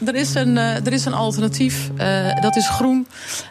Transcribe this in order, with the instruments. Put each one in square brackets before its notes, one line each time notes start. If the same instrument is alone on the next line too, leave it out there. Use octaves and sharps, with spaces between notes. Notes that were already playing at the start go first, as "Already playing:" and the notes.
[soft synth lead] C#3
[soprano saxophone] G5